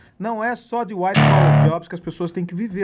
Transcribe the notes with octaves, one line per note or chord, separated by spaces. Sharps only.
D2 A2